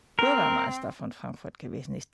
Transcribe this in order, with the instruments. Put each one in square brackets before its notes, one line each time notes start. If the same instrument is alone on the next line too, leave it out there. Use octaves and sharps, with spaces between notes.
[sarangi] C4 [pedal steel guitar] A#4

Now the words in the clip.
Bürgermeister von Frankfurt gewesen ist.